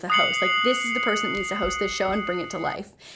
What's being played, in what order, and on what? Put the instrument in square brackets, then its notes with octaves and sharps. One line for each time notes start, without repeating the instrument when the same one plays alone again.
[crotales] D#6 F#6 C7 C#7 F#7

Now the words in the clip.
the host. Like, this is the person that needs to host this show and bring it to life.